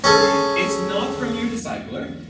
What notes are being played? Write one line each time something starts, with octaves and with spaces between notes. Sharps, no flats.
C#4 G#4 A4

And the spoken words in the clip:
Hmm. It's not from your discipler.